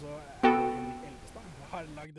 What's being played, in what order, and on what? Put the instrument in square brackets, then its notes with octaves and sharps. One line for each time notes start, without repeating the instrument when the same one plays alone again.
[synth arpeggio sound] B3 F#4 A4 [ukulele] G5